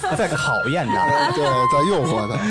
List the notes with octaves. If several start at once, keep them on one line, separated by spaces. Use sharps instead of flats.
F6
A#5
C6
C#6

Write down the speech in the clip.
在考验他。对，在诱惑他。